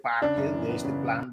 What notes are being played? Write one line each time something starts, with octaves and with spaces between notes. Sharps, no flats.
C#3 D4
F#2
E3
B3
C#3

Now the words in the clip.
parte de este plan